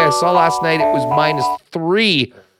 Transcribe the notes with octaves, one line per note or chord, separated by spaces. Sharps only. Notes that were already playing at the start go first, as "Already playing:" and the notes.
Already playing: F#4 B4 D5 A5 D6
F#5 B5
D4 A4 D5 E5 A5
F#5 B5
F#5 B5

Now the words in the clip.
I saw last night it was minus three